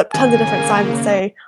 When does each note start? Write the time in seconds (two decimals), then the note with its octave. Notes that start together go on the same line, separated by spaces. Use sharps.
0.14 G#1 C#3 A#3 G#5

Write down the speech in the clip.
up tons of different signs that say